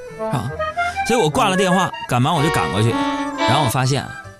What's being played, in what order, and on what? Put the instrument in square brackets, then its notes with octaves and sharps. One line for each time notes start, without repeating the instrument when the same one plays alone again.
[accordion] A3
D#3
D#5
F5
G5
C#3
C#5
C#5
A#5
[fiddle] F#4 A#4
C#4 D4
D4 E4